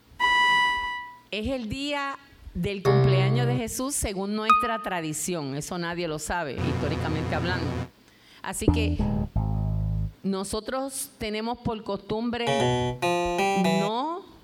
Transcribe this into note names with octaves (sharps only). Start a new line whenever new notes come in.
B5
C2
D#6
F2 B2
E2 D4
D1 D#2 B2 G#3
G#1
C#3
B2
F3
G3
E3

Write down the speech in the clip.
Es el día del cumpleaños de Jesús según nuestra tradición. Eso nadie lo sabe, históricamente hablando. Así que nosotros tenemos por costumbre no